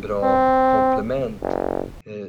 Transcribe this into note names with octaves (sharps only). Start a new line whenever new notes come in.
C4
F#1